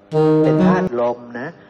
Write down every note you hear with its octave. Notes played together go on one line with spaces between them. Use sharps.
D#3
D#3
F#3